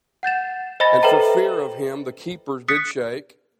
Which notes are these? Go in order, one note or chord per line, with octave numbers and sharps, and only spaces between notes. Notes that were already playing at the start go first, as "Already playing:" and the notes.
F#5 G6 A6 E7
C5 D#5 G#5 B5 A6 A#6
A4 B4 C5 E5 G5 A#5
D#6 F#6 A6 B6 C#7